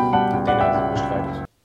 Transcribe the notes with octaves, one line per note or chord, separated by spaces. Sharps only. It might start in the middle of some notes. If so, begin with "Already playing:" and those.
Already playing: C#2 B2 G3 G5 B5
G3 F#5 A5
C#2
D5 F#5
C#2
E5 G5
C#2
C#2
F#1